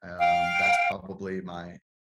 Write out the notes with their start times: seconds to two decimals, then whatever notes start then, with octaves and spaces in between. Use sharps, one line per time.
0.19 F5 G5